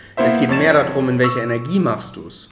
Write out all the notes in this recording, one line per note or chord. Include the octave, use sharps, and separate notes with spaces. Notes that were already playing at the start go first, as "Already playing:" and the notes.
A#3 B3 E4 C5 E5
F2 C#5 A6 E7
C#6 E6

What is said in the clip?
Es geht mehr darum, in welcher Energie machst du es.